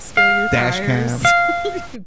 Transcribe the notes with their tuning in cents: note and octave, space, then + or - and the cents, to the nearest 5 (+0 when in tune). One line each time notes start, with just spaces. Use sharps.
F5 +15
F5 -10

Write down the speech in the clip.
steal your Dash tires. You'd